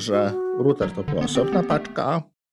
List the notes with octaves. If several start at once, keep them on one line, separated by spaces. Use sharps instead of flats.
F#4
F#4
F#3
D3
B3
C4 G4
B3
A3